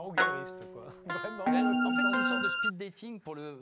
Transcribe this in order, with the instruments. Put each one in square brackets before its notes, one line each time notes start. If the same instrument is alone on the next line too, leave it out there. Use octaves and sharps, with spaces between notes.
[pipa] F#3 A#4 C#6
F4
[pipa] D#3 [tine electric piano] B3 G5 [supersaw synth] F6
[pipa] C5